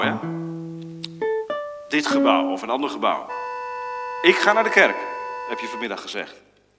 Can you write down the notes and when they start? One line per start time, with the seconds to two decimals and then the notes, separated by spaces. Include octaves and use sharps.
0.03 A2
0.23 E3
1.22 A4
1.50 D5
2.11 C#4
3.29 B4 A5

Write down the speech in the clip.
Hè? Dit gebouw of een ander gebouw. Ik ga naar de kerk, heb je vanmiddag gezegd.